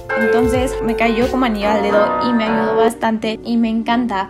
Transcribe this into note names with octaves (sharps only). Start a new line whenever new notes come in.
A4 C5 F#5 G5
F#4
F#2 A#3
B3 D4 D#4 F4
D3 F#3 A3